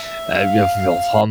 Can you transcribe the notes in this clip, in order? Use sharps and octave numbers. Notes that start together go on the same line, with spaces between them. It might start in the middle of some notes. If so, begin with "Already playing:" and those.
Already playing: E5
F5
F5